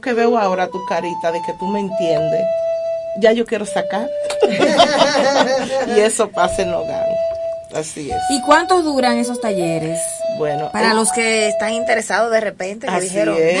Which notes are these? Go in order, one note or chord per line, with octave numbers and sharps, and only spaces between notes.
A4
B4
B5
A5
A5
A5
E5
D5
E5
F#5
D5
B4
B4
D5
F#5
E5
E5
E5
F#5
A5
B5
A5
F#5
E5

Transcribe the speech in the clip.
que veo ahora tu carita de que tú me entiendes, ya yo quiero sacar. y eso pasa en Logan. Así es. ¿Y cuántos duran esos talleres? Bueno, Para eh, los que están interesados de repente, que dijeron, es.